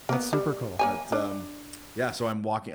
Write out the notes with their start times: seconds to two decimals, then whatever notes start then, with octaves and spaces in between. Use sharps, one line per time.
0.09 A#3 B3
0.33 G3
0.79 A#3 C#5 G#5
1.12 D4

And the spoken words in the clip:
That's super cool. But um, yeah, so I'm walking.